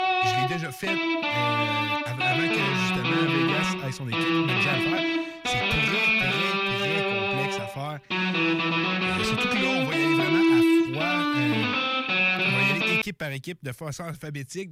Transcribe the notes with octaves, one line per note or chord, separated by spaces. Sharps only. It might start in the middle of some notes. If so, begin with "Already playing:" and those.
Already playing: F#4
E4
D4
F#4
E4
A3
G3
F#3
E3
E3
G3
F#3
E3
F#3
G3
F#3
E4
E4
B3
G3
A3
G3
A3
F#3
G3
F#3
E3
E3
E3
F#3
F#3
A3
B3
C4
E4
F#4
E4
D4
A3
B3
C4
F#3
F#3
G3
A3